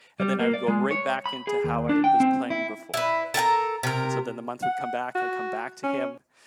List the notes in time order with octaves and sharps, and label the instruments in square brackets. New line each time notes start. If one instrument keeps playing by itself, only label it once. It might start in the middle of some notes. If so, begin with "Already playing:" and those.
[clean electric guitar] G3
A#3
D5
G#3
C#5
B5
G#4
D#2
D4
G5
C4
E4
[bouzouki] E4 B4
A4 A#4 G5 A#5
C3 A#4
[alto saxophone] F#5
F#4
C#4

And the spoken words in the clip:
and then I would go right back into how I was playing before. And so then the month would come back, I'd come back to him.